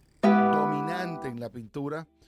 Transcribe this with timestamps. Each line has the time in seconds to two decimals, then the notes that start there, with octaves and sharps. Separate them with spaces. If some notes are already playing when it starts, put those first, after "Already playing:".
0.23 G#3 B3 E4 G4 B4